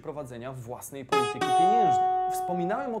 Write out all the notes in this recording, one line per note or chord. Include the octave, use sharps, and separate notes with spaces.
G#4
F#4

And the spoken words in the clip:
prowadzenia własnej polityki pieniężnej. Wspominałem o